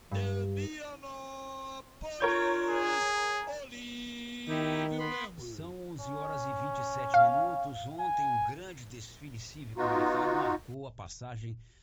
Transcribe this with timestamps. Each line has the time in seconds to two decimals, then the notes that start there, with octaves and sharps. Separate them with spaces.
0.11 G2
2.20 F4 A#4 C#5 G6
2.70 G#4
3.27 G#5
4.48 D#3 D#4 E4 G4
4.99 B3 B5 C6
6.01 C#4
7.14 F5
8.00 G#5
9.77 B3 D#4 F4 F#4